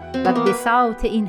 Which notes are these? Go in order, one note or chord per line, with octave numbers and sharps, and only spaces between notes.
C4
B3
A#3
B4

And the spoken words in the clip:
و بساط این